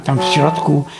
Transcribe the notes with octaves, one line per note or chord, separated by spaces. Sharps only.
F#3 A5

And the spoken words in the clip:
tam w środku